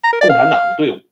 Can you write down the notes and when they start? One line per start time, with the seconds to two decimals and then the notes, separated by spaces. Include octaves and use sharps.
0.04 A#5
0.12 A#4
0.21 D5
0.29 F5